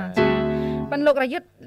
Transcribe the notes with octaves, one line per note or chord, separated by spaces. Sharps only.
D2 C4 F#4 G#4 E5 A5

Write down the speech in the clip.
ចាប៉ុន្តែលោករយុទ្ធ